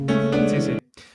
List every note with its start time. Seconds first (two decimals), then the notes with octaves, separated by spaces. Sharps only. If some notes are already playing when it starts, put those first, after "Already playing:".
Already playing: C#3
0.08 G#3 A3 C#4
0.24 G#3
0.32 B3 D4
0.40 G#3
0.56 E3